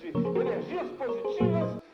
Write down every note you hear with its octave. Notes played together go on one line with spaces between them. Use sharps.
C#3 F3 A#3 A#4 C#5
G#4 C5
F#4 A#4
G#4 C5
A#4 C#5
G#4 C5
A#2 F#3 A#3 G#4 C5
C5 D#5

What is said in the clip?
de energias positivas